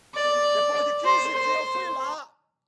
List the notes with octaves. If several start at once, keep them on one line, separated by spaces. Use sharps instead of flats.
D5
C5
C5